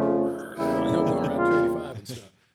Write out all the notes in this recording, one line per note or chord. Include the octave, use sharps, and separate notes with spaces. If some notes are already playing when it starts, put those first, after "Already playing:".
Already playing: F2 C#3 F3 A3
E2 C#3 G3 A#3 E4
F4